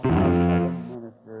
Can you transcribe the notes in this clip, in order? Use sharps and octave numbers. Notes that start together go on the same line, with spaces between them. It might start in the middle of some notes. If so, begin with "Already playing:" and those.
C3
E2
G2
F#2
F2